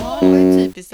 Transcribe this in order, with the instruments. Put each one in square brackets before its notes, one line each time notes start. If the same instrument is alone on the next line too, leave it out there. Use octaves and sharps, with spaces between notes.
[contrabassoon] F#2